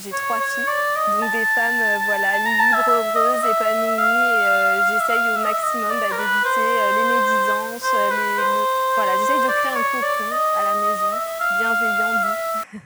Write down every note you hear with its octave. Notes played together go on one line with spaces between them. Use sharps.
C#5
C#5
D5
D#5
A5
A5
A#5
A5
E5
E5
D#5
D#5
E5
F5
E5
F5
E5
D#5
E5
D#5
D5
A#4
B4
C5
C5
B4
C5
D5
D5
C#5
D5
D#5
E5
F5
E5